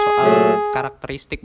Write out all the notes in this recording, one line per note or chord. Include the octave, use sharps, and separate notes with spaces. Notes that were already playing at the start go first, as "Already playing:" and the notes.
Already playing: G#4
A#2 F#3 A3